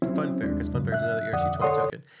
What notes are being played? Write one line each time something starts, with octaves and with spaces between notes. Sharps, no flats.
F#3 C4 C#4 E4
D#2 G#3 D4
G2 C#3 F#3
E5 F#6
F2 D3 D5 F#5 D#6
A4 C#5 D5 F#5 C6 D#6